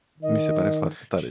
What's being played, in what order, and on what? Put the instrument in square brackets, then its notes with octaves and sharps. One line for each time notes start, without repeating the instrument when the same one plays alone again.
[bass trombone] D#3 [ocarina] D#5